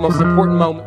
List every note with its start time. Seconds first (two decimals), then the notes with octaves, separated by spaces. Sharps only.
0.09 F3
0.14 D3
0.19 E3
0.24 F3